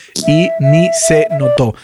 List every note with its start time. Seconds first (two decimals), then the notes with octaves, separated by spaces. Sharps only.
0.23 E5
0.62 E5
1.02 E5
1.30 E5
1.40 D5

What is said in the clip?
y ni se notó.